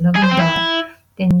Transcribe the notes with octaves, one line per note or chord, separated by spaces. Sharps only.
G#4
C5
C4
E4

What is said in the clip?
loving God, then